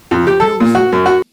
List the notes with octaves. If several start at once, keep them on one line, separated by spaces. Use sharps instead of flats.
F2
G4
A4
A#2
F#4
F#2
F#4